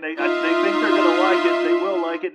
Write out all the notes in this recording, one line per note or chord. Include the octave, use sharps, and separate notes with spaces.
D#4 F4 E5 C6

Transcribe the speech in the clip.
They they think they're going to like it. They will like it.